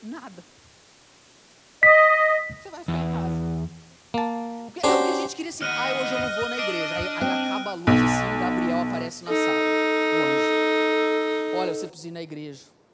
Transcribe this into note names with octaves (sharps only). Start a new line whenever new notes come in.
D#5 B6
E2
A#3 A5
C#4 D4 F#4 G4 C5
D#2 B3 D#5 F6 F#6 D#7
D4 D7
C4 F#6
B1
D#4 A4